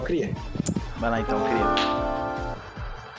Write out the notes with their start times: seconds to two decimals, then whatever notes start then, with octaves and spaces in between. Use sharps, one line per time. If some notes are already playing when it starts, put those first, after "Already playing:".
1.17 G#4
1.28 C4
1.39 A3
1.50 F4
1.61 D4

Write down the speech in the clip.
criei. Vai lá então, cria.